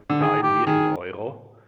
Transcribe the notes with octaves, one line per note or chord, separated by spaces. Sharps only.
D3
D#3 G#4
G4
D#3 G#4